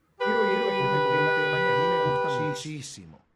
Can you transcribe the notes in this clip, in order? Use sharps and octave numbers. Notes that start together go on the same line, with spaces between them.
G4 B4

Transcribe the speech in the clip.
Quiero irme, con un tema que a mí me gusta muchísimo.